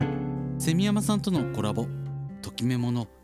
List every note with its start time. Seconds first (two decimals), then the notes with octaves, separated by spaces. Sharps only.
0.01 C#3 F3 B3 D4 G#4 A4
1.36 C#3 F4